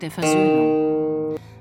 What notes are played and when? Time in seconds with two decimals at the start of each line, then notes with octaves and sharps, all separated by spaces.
0.22 D#3